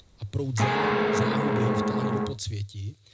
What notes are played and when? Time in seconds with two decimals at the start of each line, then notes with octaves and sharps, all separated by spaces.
0.60 G#2 A3 G#4 A#4 G#5